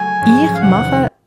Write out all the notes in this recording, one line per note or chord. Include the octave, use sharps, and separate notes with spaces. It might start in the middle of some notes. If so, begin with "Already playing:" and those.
Already playing: F#3 A3 G#5
G#2 F3 G#3 C#4 F4
F5
E2 C3 D#3 F#3 F#5